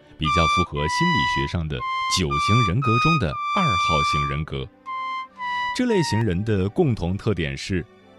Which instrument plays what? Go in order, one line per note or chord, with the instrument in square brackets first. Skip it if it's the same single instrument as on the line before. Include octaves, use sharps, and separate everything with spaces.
[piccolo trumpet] D6
B5
C6
D6
D#6
D6
C6
B5
A#5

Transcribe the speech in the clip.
比较符合心理学上的九型人格中的二号型人格。这类型人的共同特点是：